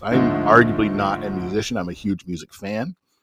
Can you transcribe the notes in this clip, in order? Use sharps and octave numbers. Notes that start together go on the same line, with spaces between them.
D2 G#2 D3 F3 G#3 A3